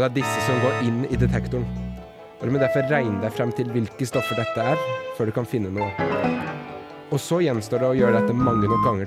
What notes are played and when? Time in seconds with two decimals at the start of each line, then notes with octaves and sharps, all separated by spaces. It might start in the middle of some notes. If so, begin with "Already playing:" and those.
0.21 A2 D3 A4 E5 A#5 D#6
1.13 B1 F#3
2.57 E5
2.94 A#3
3.35 G#4
4.12 E5
4.60 C5
5.78 A5 C7
5.98 C#2 E3 C4 G#4 C#5 B6
6.10 G2 C#4 B4 D#5 E7
6.23 E3 B3 D#7
6.37 G1 D#2
7.73 E5
7.99 G#3 B4
8.40 A1 G#2 D#6
8.67 C6